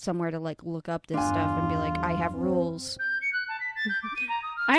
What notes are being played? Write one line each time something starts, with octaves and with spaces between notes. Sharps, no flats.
G1 E2 G2 D4 F4 G#5
C4
G6
C#7
F#6
A5
B6
A6
G6
D6
D#7
A#5
D#6
F6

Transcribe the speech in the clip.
somewhere to like look up this stuff and be like, I have rules. I